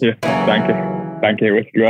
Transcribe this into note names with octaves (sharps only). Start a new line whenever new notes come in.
D#2 C#3 E3 F#3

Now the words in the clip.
Ja, danke, danke, alles klar.